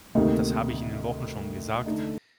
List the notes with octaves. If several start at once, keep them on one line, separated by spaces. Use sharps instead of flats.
D2 C3 D#3 A#3 D#4
D3 A3 D#4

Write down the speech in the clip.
Und das habe ich in den Wochen schon gesagt.